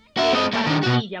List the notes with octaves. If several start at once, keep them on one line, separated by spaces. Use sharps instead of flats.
F#4 E5
C4 D#5
A3 A#3
D#3 D4
B2 F#4